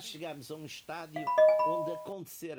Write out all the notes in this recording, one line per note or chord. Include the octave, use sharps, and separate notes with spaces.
F5
B5
D#5
G#5
B5